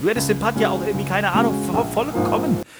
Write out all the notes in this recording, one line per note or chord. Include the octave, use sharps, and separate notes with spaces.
C#2
C#3 G#3 C#4 F#4
C#2
C#3 G#3 C#4 F#4
A#1
G#2 F3 A#3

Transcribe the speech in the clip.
Du hättest den Putt ja auch irgendwie, keine Ahnung, vollkommen